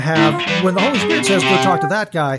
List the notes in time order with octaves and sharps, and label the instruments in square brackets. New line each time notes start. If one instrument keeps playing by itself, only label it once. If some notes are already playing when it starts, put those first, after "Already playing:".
[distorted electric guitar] A2 [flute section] E4
[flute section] F4
[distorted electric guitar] G2 [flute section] B4
[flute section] B4
A#4
[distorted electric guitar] F#2 [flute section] A4
[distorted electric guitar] G2
[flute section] G#4
[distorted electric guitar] B2
[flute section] G4
[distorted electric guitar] C3
[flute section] F#4
[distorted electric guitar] C3 [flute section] G4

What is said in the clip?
have when the Holy Spirit says, go talk to that guy.